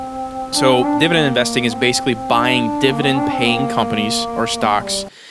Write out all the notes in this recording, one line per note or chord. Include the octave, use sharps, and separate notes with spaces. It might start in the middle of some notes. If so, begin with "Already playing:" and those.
Already playing: C4
D4
C4
D4
C4
A#3
C4
C4
C4
D4
A#3
C4
D4
C4
A#3
G#3
G3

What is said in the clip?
So dividend investing is basically buying dividend paying companies or stocks